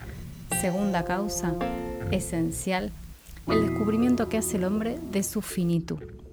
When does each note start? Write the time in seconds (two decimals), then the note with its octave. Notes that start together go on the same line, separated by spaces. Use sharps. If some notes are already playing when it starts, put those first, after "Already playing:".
0.52 F3 G4
1.61 A#3 C4 A4
3.47 F2 B2 E4 D#6 B6 C7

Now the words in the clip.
Segunda causa, esencial, el descubrimiento que hace el hombre de su finitud.